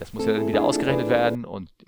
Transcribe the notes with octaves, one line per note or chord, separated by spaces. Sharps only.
A3 C4 A4
E4 G#4
D4 E4 G#4
F4 A4
D4 G#4 B4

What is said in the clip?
Das muss ja dann wieder ausgerechnet werden und